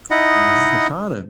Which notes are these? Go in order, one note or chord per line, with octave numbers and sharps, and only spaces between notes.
D#4 E4 D#5 F#5